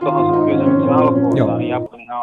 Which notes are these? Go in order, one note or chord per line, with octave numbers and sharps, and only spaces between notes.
D#3 F4
G#2 F4
G#2 D#4
D#3 C#4
C4
F3 C#4
A#2 C4
A#2 C#4
F3 C#4
F3 D#4
A#2
A#2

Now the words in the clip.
tuohon sun kysymyksen alkuun, niin Japanihan